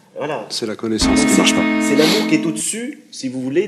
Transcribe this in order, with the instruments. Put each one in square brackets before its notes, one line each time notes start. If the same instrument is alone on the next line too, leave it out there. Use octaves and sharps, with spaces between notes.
[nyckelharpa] A3 D#4 [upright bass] C4